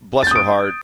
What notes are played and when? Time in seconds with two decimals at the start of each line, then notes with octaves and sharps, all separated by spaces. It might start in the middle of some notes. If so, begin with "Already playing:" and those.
0.23 A6
0.27 G6
0.31 D#6
0.35 D7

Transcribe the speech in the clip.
Bless her heart.